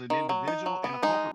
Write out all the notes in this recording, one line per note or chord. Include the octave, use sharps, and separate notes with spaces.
D#3
F#3
D#4
F#3
B3
G#3 D#4